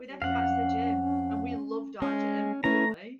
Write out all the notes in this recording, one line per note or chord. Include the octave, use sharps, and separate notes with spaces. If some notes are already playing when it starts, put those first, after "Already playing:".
F2 C#4 F5 F#5
G#3 C#4
A3 C#4 E4 B4 A#5